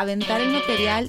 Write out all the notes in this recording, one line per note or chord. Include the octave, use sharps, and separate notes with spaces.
G3
F#3 D5
G3
F#3
F3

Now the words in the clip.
aventar el material